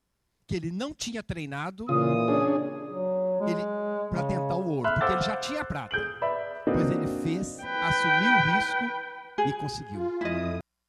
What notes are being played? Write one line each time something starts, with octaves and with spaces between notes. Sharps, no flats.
A#2 C#3 E3 F4 D#6
C#4 D4 G#4
F#3
G#3
C#3
E5 B5 C6 F6 F#6
C5 F5 F#5 D6 E6 A6
G#4 G6 D7 F#7
B4 D5 E5 B5
A#3 C4 D4 D#4 F#4 B4
B4 G5
G#4
F4
F2 E4 D#5 D#6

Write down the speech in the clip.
que ele não tinha treinado ele para tentar o ouro, porque ele já tinha a prata. Pois ele fez, assumiu o risco e conseguiu.